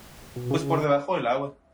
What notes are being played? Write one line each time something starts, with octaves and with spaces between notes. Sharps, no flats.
B2
C#3